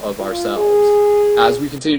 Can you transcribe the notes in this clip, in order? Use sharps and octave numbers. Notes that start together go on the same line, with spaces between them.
F4
G#4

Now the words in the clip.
of ourselves as we continue